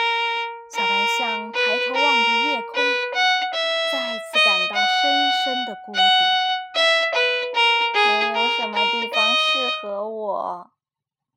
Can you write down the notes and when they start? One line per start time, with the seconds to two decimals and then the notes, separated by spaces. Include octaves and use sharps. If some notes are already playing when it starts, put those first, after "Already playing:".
Already playing: A#4
0.74 A#4
1.54 B4
1.94 A#4
2.74 B4
3.14 F#5
3.54 E5
4.34 D#5
4.74 F#5
5.94 F#5
6.75 E5
7.14 B4
7.54 A#4
7.94 G#4
8.34 A#4
8.74 A#4
9.14 D#5